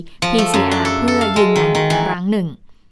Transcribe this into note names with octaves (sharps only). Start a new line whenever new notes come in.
F3
A3
F#2
D4
A4
A4
F5
G#3
D#3
D#3
E3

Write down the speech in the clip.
pcr เพื่อยืนยันอีกครั้งหนึ่ง